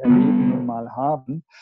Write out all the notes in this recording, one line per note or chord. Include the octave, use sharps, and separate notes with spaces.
D3 G3 B3